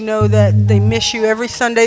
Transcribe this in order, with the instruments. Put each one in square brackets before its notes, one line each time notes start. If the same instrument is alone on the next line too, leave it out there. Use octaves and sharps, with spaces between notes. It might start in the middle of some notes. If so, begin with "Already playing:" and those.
[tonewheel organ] G#2